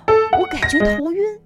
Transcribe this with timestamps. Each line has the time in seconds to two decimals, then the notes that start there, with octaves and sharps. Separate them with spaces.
0.08 A4
0.33 F#5
0.62 A#6
0.80 G#3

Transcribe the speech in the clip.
我感觉头晕，